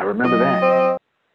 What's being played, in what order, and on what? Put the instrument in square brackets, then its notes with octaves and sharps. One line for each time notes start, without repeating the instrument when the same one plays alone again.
[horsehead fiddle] F#3 D#5
[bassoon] C4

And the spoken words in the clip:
remember that.